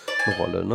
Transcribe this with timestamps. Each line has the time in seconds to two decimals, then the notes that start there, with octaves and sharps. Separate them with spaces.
0.08 D5
0.19 G#5
0.31 D#5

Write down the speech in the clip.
eine Rolle, ne?